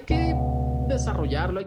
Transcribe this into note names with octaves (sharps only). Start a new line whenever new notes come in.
C#2 B2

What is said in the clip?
que desarrollarlo, hay